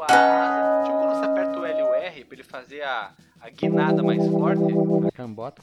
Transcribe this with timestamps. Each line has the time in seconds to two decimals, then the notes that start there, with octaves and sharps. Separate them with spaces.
0.09 C#4 D#4 B4 D#5 F#5 A5
3.63 E3 G3